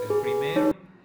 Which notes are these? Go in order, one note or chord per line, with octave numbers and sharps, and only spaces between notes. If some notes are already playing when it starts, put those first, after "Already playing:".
Already playing: B4
G#4
D#4 C#5